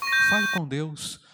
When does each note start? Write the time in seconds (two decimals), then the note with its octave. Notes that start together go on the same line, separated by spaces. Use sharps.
0.02 C#6
0.07 A#6
0.13 G6